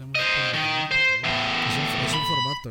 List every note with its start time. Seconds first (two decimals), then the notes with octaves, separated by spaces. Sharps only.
0.15 C5 D#5
0.54 D#3
0.91 C5
1.24 E2 A2
2.13 B5